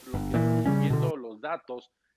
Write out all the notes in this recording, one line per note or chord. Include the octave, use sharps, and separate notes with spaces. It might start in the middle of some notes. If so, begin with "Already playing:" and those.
G1
A#2 E3
C#3 G3 C#4
B2 D3